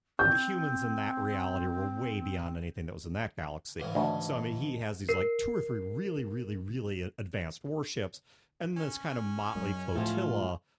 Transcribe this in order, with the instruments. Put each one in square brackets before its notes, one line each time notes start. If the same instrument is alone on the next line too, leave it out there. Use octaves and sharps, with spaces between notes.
[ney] C4 [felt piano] G6
[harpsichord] G#2 C#3 E3
[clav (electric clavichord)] D2 [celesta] D#5 A5
[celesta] A#4 C7
[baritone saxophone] C#4
[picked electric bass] F#2 [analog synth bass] G#3
[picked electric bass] A2 F3 [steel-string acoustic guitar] F4 A4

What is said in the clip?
the humans in that reality were way beyond anything that was in that galaxy. So, I mean, he has these like two or three really, really, really advanced warships and this kind of motley flotilla